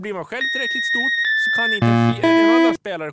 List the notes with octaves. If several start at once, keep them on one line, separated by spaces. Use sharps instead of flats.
A#6
A6
A#2
E4